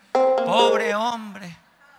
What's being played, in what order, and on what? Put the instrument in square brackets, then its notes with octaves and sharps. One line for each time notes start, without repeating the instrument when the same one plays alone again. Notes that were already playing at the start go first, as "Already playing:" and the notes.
[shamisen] C4 [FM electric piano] C5
[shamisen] A#3
[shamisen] G#3 [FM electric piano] A#4